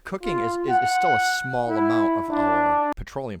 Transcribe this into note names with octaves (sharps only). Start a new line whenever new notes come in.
F4
F#5
E4
D4